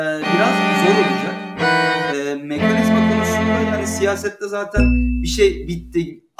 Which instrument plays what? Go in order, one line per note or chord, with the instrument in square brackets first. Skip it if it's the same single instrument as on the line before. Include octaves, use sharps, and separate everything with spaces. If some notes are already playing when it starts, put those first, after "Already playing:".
[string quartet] F#3 G#3 D4 G4 D#5
D#3 E3 B4 F#5 G6 A#6
[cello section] F2 A3
[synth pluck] A#1 B3 E7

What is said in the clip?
biraz zor olacak. E, mekanizma konusunda yani siyasette zaten bir şey bitti,